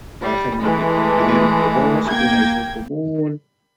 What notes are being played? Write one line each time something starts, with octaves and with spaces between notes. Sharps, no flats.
G3
E3 G#3 A3
A#3 G5 G#6